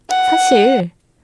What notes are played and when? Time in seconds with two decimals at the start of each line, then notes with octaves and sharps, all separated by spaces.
0.10 F#5